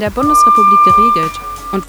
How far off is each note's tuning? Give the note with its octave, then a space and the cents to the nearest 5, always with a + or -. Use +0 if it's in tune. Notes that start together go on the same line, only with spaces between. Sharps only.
D6 +25